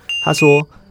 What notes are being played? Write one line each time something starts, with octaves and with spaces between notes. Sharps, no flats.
F7
D#7